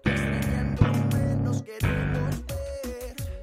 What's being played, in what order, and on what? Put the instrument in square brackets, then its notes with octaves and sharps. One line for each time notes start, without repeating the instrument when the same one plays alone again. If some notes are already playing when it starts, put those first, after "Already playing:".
[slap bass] C#2 G2 A#2
G#2 C#3 A#3
G1 F2